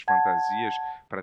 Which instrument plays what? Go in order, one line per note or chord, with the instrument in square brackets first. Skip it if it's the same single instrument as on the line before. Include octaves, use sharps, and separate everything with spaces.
[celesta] F#5 A5 G#6